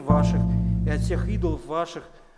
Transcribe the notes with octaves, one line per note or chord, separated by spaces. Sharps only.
A#1 A2 F3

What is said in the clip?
ваших, и от всех идолов ваших